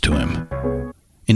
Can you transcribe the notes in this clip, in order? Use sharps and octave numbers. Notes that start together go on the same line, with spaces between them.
E3 B3
C2 C#5
B3 G#4 C#5